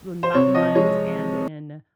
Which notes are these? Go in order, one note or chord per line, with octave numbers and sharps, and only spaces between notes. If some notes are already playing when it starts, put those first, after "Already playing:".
C5
C3 C#5
F3 D#5
G#3 C#5